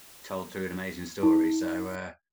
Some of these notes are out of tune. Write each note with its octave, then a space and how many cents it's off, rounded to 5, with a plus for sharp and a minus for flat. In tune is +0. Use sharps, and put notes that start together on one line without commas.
E4 -45